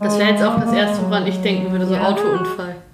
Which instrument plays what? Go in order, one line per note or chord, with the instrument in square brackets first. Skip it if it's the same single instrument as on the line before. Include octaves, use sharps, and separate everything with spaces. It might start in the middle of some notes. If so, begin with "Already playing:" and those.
Already playing: [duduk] G#3
A#3
A#3
G#3
F#3
G#3
G#4
F#4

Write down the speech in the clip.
Das wäre jetzt auch das Erste, woran ich denken würde, so ja, Autounfall.